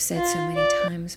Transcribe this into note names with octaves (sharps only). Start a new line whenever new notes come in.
F4
D5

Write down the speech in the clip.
said so many times